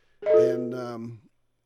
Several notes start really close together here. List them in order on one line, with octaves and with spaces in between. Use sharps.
G#4 D#5 A4 F4 B4